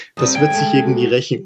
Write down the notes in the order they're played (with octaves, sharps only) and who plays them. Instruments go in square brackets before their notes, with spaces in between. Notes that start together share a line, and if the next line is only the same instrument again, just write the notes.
[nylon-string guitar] E2 G3 C4 [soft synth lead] D#6
[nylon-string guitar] D2 [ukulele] G5 [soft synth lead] G#6
[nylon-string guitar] G#3 A3
[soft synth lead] F#4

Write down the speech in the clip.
Das wird sich irgendwie rächen.